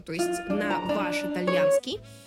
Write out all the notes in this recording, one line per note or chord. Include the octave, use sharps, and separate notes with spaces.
F4
D4
A#5
D4
C#5